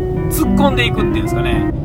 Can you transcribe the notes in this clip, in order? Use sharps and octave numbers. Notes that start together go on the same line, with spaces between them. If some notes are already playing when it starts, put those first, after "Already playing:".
Already playing: F#4
E3
G3 B3
B2 F#4
F#4
G#3 C4 D#4 F4
E4
B2 F4
G#3 C4 D#4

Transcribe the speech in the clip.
突っ込んでいくっていうんですかね、